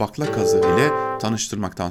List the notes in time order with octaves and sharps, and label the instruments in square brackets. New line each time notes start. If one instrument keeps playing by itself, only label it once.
[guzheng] A2 G3
[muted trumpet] C4 [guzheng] G4 B4